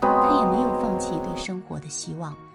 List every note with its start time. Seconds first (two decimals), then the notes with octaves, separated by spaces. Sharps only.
0.02 F#3 G#3 B3 C4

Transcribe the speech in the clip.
她也没有放弃对生活的希望，